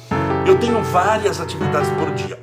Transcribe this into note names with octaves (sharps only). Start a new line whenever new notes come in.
F#2 C#3 E3 A4
G4
G4
A4
G2 D3 F#4
G4
G4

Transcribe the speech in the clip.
eu tenho várias atividades por dia.